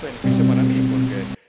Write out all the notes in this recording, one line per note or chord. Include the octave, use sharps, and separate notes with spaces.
B2 G3 C4